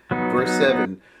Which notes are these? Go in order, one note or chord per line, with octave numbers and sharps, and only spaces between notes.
F#3 B3 D#4
F#3 B3 D#4
F#3 B3 D#4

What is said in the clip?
Verse seven,